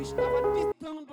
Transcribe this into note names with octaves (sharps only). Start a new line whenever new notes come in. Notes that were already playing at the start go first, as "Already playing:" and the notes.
Already playing: C#2 C#3 G#3
B4
G#4